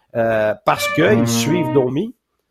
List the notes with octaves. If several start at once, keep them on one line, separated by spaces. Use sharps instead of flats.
D5
A#2
D#4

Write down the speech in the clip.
euh, parce qu'ils suivent Domi.